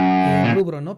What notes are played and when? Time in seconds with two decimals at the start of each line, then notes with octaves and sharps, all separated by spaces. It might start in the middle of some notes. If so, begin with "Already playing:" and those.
Already playing: F#2
0.44 A#2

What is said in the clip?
eh, rubro, ¿no?